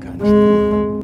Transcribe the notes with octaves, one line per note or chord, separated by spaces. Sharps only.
G#3